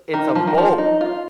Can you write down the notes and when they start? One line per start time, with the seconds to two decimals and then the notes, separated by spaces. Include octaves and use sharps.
0.14 D#3
0.35 F3
0.47 D#3
0.58 F3
0.78 D#4
1.01 F4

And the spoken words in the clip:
it's a bow.